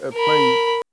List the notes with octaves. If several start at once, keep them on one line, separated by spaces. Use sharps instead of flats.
A#4 B5